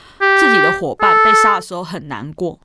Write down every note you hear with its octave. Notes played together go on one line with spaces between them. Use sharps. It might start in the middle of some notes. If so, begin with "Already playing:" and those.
G4
A4